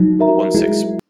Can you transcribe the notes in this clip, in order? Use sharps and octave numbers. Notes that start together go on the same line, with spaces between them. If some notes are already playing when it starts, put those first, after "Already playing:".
Already playing: F#3 D#4
F#4 A#4 E5 A#5
G#3 E4